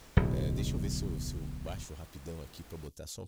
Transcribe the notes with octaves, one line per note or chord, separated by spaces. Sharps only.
D1 B1 B2